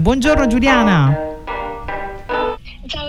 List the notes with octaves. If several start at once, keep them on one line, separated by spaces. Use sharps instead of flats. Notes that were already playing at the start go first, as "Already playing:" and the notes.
D#3
G3 A#3 D4
D#3
G3 A#3 D4
G3
B3 E4 A4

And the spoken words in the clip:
Buongiorno Giuliana. Ciao